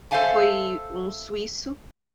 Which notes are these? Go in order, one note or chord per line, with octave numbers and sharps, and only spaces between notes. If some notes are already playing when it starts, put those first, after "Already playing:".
A4 C5 E5 F5 G#5 A5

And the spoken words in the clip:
foi um suíço